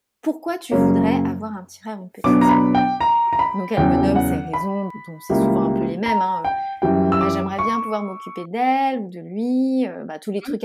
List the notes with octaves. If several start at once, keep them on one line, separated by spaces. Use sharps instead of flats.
F#2 C#3 F#3 A#3 C#4
B2 F#3 B3 D4 D6
A#5
B5
G5
A#5
A#5
B5
E2 C#3 F#3 G5
F#5
B5
C#2 C#3 G3 A#3 E4
A#5
G5
F#2 E3 G3 G5
E6
D6
C#6